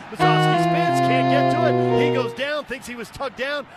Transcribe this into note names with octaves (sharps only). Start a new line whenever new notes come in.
D#3 F#4
E3 F4
C3
B2
A#4